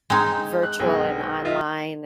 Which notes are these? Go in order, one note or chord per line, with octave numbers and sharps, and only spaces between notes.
G#3 C4 D#4
F#6
B1 G#4 G5
F4 D#5 E5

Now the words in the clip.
virtual and online.